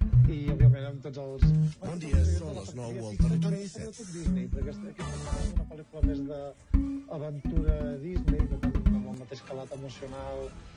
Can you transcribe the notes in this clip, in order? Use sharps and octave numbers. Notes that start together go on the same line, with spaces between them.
A3
B2
D#3
D#3
B2
D#3
E2
E3
F#3
A3
G#3
B3
A3
G#3
B3
C#4
C#4
B3
C#4
B3
B3
B3
C#4
B3
C#4
B3
A3
G#3